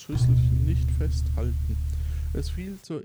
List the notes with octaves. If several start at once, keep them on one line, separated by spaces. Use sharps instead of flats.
D1 B2